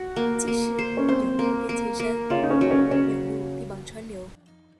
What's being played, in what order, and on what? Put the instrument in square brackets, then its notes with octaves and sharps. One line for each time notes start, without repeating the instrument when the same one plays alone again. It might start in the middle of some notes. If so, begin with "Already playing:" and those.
Already playing: [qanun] F#4
A#3
A#3
C5
[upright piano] C#4
[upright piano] C4 [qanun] C5
[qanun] A#3
A#3
A#3
[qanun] C#3 [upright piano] F4
[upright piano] D#4
C#4
[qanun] F#3
[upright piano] C#4
[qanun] C#3 [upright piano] C#4